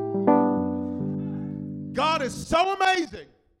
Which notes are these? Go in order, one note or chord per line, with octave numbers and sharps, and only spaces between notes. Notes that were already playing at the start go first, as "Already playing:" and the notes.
Already playing: A2 E4 G4
G3
B3 D4
F#2
D3 G3